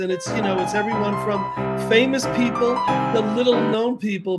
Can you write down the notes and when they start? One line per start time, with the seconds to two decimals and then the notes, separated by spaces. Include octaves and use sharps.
0.10 C5
0.26 C2 B2 G#3 D4
0.43 G5
0.58 G#5
0.75 G#5
0.91 C2 C3 G3 B5
1.12 C6
1.35 B5
1.56 C2 C3 G3
2.22 C2 C3 D#3 G3 C4
2.55 D6
2.66 C6
2.76 B5
2.87 C2 C3 D#3 G3 C4 G#5
3.52 D3 G3 B3 D#4